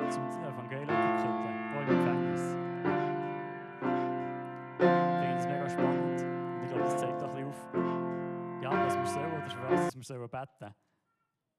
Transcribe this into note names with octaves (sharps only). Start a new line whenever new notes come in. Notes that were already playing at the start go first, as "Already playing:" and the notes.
Already playing: C3 A3 D4 F4
A2 A3 F4
C3 F3 D4
D3 G3 D4 F4
C3 G3 D4 F4
D3 F3 C4 F4
C3 F3 D4
D3 A3 C4 F4
C3 F3 A3
G2 G3 F4
D3 F3 D4 F4